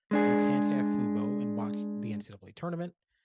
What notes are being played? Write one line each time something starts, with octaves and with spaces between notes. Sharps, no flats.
G#3 D4 G#4